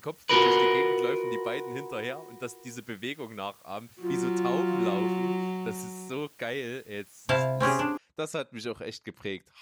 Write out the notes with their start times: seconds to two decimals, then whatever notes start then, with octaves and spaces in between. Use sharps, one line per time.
0.29 F4 F#4 A#4 B4
4.02 F#3 F4
7.29 C3 E4 F5 A5
7.60 C4 C#4 G4 G#4
7.79 D4